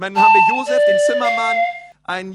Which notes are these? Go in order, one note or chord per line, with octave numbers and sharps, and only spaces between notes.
A5
D5
F5